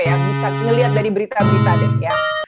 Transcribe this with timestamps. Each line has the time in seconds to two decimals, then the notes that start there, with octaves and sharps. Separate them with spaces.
0.06 C#3
1.40 A2 C3 G#3 E6
2.10 D#5 D6 F6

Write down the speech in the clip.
ya? bisa ngelihat dari berita-berita deh ya